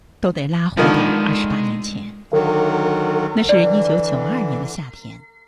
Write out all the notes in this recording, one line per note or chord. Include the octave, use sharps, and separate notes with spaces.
D3 D#3 F3 G#3 B5
D3 D#3 F#3
D3 E3 D5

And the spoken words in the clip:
都得拉回到二十八年前。那是一九九二年的夏天，